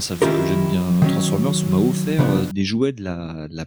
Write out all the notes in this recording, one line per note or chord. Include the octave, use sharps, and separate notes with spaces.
D#3 C#4 E4 F4 G4 A#4
D#3 F#3 C#4
C#3 F3 B3 D4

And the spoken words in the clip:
savent que j'aime bien Transformers, on m'a offert euh, des jouets de la, de la